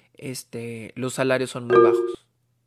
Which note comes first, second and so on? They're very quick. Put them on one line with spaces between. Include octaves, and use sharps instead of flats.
F#4 A#4 F4